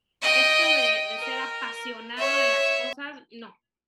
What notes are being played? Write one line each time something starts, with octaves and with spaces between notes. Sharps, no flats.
D#5 G5
A#4
C#5 E5